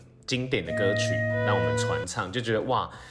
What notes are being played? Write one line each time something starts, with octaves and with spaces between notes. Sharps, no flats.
A2 A#3 D#5
B4